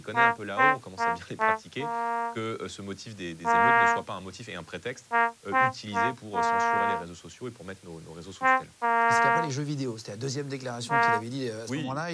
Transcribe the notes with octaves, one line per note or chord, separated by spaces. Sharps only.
A#3
C4
A#3
A3
A#3
A#3
A#3
C4
A#3
A#3
C4
A#3
A#3